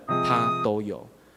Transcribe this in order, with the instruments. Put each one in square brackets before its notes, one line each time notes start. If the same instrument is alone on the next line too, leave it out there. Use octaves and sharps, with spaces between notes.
[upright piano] C3 F3 G#3 [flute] D#6